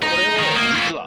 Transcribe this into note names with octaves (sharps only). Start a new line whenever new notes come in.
D#4
D#3
A#3
F2